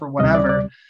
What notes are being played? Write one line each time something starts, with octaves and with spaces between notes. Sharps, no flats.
D2 C3 G3 D#5
D5
D5